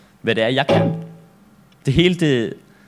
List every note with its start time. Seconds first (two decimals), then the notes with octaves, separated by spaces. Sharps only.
0.69 A2 E3 C#4 G4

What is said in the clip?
hvad det er, jeg kan. Det hele det